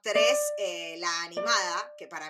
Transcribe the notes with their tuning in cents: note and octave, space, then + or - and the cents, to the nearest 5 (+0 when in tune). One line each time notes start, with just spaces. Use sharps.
D5 +15
D5 +25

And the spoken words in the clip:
3 eh, la animada, que para